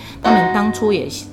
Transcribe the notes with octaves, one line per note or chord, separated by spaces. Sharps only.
G#3 D#4 F#4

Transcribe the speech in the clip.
他们当初也。